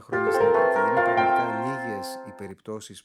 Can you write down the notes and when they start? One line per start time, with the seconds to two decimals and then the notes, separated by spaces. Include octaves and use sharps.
0.12 F4 G4
0.27 A4
0.34 C4
0.40 A#4
0.54 A3 B4
0.76 A#4
0.97 F4 F5
1.17 C4 G5